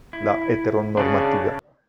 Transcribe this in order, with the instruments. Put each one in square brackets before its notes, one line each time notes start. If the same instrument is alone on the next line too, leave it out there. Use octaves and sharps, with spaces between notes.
[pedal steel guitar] E4
[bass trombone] C#3 [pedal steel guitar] D4 F#4 D5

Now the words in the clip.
la heteronormativa,